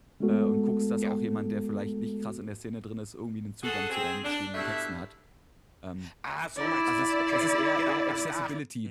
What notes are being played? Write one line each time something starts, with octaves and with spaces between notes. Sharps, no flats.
G#3 A3 B3 F#4 A4
F#4 G#4 A4
C4 G#4
D4
G2 B2 A3 D4 E4 E5
E4 D5